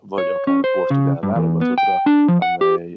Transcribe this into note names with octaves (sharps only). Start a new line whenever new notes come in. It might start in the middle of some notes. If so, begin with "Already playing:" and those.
C#5
C#4
C5
C#3
G2
E2
B3
G5
D4
F3
F#5
G4